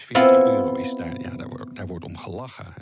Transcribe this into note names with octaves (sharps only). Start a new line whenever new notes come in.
B3 C4 E4 F4